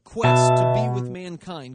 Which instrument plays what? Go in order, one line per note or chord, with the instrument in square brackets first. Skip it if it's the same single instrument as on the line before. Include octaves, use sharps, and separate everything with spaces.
[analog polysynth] B2 [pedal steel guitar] E5 A5